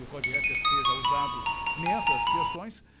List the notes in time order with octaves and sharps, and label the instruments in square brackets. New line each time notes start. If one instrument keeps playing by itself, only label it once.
[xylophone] C#7
C#7
D#7
C#7
D#6
C#6
B5
A#5
A#5
G#5
A#5
B5